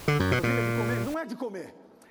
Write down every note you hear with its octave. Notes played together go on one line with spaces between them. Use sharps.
D3
F#2
B2
A#2